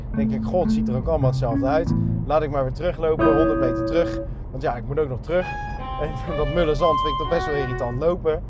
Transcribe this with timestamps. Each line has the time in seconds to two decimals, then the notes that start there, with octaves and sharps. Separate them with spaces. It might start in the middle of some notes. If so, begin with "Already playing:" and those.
0.14 A3
0.61 G#3 A3
0.98 A#1
1.22 C3
1.51 C#4
1.86 A2 E3 B3
3.18 F2 A#2 E4 C#5 D#6 G6
5.41 G#5
5.80 C4
6.27 D5
6.79 C6
7.27 F#4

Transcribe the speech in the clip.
denk ik, god, ziet er ook allemaal hetzelfde uit. Laat ik maar weer teruglopen, 100 meter terug. Want ja, ik moet ook nog terug. En dat mulle zand vind ik toch best wel irritant lopen.